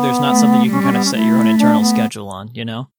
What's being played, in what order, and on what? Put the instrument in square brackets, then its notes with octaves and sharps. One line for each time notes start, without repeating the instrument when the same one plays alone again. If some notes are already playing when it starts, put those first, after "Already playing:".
Already playing: [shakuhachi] B3
[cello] A3
[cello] G3 [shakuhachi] C#4
[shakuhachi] C#4
B3
C#4
[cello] A3 [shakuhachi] E4
[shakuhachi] D4
B3